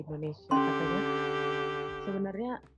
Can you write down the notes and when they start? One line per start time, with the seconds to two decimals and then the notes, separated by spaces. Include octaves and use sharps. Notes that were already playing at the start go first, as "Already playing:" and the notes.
0.51 D3 C#4 G4 C6